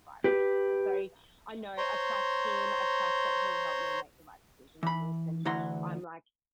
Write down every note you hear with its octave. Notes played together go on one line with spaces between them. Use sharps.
G4 B4
C5 C#5 A#5 C6
E3 B5
D2 E3 E4 F#5 A#5 C6